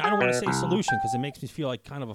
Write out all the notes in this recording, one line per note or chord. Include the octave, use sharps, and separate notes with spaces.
G#4
B2
C2
G5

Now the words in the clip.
I don't want to say solution because it makes me feel like kind of a